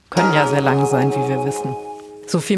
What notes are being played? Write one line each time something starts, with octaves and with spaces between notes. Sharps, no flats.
G#2 F#3 A#4 G#5